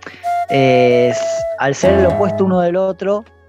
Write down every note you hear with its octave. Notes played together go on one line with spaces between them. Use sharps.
F5
F5
E5
F2 C#4 E5
G#2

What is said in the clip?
eh, s- al ser el opuesto uno del otro,